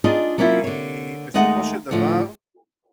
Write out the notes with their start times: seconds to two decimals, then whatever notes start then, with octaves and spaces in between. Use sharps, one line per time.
0.04 D4 D#4 F4 G#4 D#5
0.38 F#3 A#3 C#4 E4 F4
0.64 D3 C#5
1.34 D#2 G#3 A3 D#4 F#5
1.91 A2 D3 F3 F#4